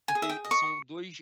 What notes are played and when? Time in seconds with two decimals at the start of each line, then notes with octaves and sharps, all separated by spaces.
0.08 G#5
0.15 G#4
0.22 E5
0.29 G5
0.44 D#5
0.51 C#6